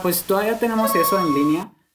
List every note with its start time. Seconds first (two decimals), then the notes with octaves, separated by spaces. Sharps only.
0.77 E5
0.83 C#5
0.89 C#6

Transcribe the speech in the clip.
pues todavía tenemos eso en línea.